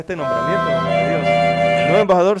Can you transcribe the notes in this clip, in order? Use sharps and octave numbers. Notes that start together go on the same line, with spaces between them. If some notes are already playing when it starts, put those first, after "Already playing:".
E2 C3 E3 G3 C5 E5
D5 F5
D5 F5
D5 F5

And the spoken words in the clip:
este nombramiento, don Juan de Dios. El nuevo embajador